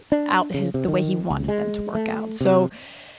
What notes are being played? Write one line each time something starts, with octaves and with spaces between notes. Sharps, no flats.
D4
C#3
C3
D#3
C#2
G#3
A3
C3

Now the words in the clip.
out his the way he wanted them to work out. So,